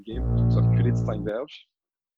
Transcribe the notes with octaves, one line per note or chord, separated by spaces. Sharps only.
A#1